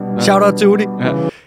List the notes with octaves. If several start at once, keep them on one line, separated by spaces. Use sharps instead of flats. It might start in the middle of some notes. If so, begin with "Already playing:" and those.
Already playing: B2 G3 D4
C#3 E3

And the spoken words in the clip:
Ja. Shout out til Udi. Ja.